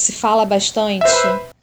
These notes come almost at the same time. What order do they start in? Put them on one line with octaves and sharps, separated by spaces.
E5 C5 B4 B5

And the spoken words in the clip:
se fala bastante